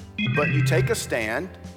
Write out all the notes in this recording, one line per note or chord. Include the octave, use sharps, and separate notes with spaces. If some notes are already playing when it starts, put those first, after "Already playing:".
G#3
B2
D#3
E3
C3